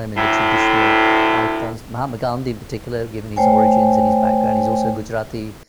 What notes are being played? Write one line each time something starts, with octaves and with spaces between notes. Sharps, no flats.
D2 A2
A3 C5 C#5 G5 G#5